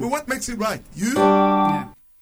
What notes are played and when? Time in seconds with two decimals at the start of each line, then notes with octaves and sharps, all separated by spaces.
1.16 G3 D4 F#4 G5 D6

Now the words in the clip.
Well, what makes it right? You. Yeah.